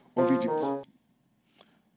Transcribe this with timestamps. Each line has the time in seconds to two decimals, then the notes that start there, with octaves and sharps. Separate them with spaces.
0.18 F3
0.47 D#3
0.62 C#3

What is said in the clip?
of Egypt.